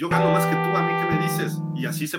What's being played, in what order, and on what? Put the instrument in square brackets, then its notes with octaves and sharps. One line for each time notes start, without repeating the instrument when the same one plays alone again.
[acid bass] E3 [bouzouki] B3 D4 A#4 [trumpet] G4
[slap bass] D#3 F3 G#3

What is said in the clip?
yo gano más que tú, a mí qué me dices. Y así se